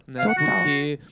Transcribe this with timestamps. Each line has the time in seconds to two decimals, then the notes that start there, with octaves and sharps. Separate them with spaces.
0.19 F5
0.28 F#5
0.37 F#4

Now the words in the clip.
Né? Total. Porque.